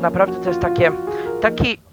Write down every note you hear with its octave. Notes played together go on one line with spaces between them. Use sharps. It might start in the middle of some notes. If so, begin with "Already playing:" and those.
Already playing: F3 A#3 C#4
A#4
F#4
F4
F4
F4
F#4
G#4
A#4
F3 A#3 D#4